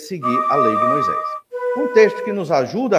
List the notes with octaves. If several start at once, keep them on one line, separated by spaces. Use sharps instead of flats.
D#5 D6 D#6
B4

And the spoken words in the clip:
seguir a lei de Moisés. Um texto que nos ajuda